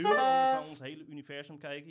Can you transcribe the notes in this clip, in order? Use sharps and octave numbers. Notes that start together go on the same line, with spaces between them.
G#4
D5
C4